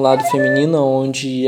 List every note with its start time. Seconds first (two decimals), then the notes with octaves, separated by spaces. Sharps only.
0.10 F#5
0.16 A5
0.23 F5
0.29 B5
0.36 D5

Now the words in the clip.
lado feminino, onde